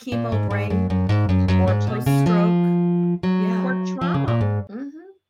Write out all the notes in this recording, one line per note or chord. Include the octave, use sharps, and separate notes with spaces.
A#2
G#2
G#2
F#2
F#2
G#2
F#2
F#2
G#2
B2
C#3
F3
F#3
F3
C#3
A#2
G#2